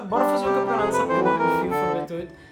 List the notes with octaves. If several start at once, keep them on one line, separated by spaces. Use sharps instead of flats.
G3 D4
C3 G4
G4
F2 G#4
B4
E3 C5
B4
F2 A#4
D3 A4